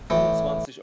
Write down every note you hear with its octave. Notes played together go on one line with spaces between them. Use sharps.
A2 E3 G5